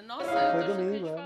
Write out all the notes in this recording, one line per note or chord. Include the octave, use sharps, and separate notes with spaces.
C#4 D#4 E4 G#4 F5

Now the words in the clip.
Nossa, eu Foi tô achando domingo, que a gente é.